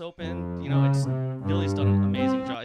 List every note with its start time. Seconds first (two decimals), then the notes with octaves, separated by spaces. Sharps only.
0.22 F2
0.71 C#3
1.07 C3
1.44 G2
1.79 G2
2.18 C4